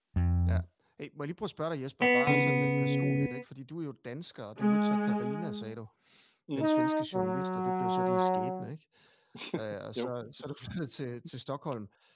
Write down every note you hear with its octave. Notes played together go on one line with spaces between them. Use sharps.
F2
B3
C#3 B3
G#3
D#4
F#3